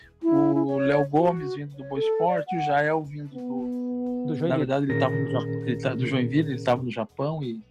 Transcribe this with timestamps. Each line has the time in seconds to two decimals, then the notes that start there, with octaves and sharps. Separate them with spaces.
0.22 E4
0.55 E4
0.68 C#5
1.15 F#4
1.76 C#5
1.94 A4
2.28 D5
2.48 F#5
3.33 B3
4.90 A#2 D#3 C#4 G#4 A#4 A#6